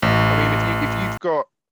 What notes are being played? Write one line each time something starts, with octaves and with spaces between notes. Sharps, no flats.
A1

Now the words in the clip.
I mean, if you if you've got,